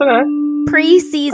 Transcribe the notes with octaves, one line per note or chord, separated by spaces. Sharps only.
D4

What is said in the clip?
Okay. Preseason.